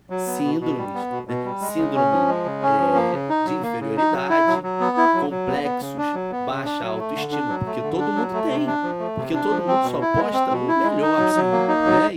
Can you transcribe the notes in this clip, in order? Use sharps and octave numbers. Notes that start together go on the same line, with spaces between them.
F#3
B3
B2
B2
G3
B3
B2
B2
G3
G#3
C#3
C#4
F3
G#3
C#3
C#4
F3
A#3
C#3
D#4
F#3
A#3
C#3
D#4
F#3
E4
F#3
F#3
B3
E4
F#3
F#3
B3
B3
C#3
D4
F#3
B3
C#3
D4
F#3
A3
D3
D4
F#3
A3
D3
D4
F#3
A3
C3
D4
F3
A3
C3
D4
F3
C4
B2
E4
G#3
C4
B2
E4
G#3
D#4
F#3
F#3
A#3
D#4
F#3